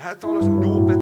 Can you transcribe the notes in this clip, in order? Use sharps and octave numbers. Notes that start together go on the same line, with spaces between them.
E4
G2
F#3
A2